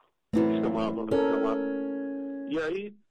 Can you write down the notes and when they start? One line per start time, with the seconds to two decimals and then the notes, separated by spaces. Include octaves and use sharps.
0.33 F#2 E3 A3 C4 E4
1.11 C#4 A4 A#4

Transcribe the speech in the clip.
que eles chamavam, né, relato. E aí